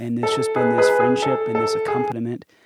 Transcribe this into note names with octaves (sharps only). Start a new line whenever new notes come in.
A4
G#4 B4
G#4 B4
G#4
A4
A4
G#4